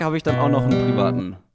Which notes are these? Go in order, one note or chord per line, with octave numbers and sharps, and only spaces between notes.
B2
G3